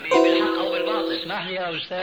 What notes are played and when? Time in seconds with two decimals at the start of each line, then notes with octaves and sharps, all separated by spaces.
0.11 E4 F#4 B4 C5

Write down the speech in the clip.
بالحق أو بالباطل. اسمح لي يا أستاذ.